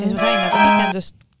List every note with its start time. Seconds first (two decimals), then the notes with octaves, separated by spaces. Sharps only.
0.18 F4 D5 E5 G#5
0.52 G#3 E5 G5 G#5 A#5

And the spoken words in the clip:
siis ma sain nagu pikendust,